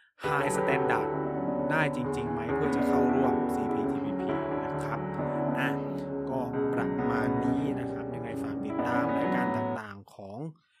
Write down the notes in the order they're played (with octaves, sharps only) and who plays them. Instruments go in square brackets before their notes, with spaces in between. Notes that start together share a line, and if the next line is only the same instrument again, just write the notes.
[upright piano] D2 G4 B4
A4 C#5
F#3
G4 B4
D2 F#4 A4
G4 B4
D3
E4 G4
D2 C#4 E4
B3 D4
F#3 C#4
B3 D4
D2
D3
E2
E3
E2 C#4
B3
C#3
B3 D4
E2 D4 F#4
E4 G4
E3
F#4 A4
E2 G4 B4
F#4 A4
C#3
E4 G4
B3
D2 C#4
F#3
F#4
D2 C#4 E4
D3
D2
F#3
D2 B3 D4
C#4 E4
D3
B3 D4
C#2 C#4
C#4
F#3
C#2
B2
C#2
F#3
C#2 B3
B2
F#2
G3
F#2 C#4
E3
F#2
G3
E4
F#2 B3 D4
C#4
E3
B3
F#3
A2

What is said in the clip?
High Standard ได้จริงๆไหมเพื่อจะเข้าร่วม CPTPP นะครับอะก็ประมาณนี้นะครับ ยังไงฝากติดตามรายการต่างๆของ